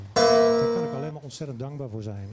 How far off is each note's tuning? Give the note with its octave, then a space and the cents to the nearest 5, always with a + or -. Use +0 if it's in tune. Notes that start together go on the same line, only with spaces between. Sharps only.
A#3 +0 E4 -20 B4 +35